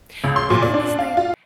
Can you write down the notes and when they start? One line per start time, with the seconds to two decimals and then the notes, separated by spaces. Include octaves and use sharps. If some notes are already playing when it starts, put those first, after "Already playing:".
0.24 C#2
0.36 C6
0.50 A#2
0.62 D5
0.74 D4
0.99 F5
1.17 F4